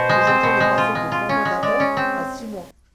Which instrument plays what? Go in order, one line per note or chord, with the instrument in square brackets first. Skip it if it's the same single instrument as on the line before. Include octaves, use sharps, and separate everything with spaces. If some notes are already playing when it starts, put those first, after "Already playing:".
Already playing: [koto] B2 [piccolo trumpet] C5
[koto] G#3
C4
B2
G#3
F4
G#3
F4
[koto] C#4 [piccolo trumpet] C#5
[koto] G#3
[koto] G#3 [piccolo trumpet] D5
[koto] C#4
C4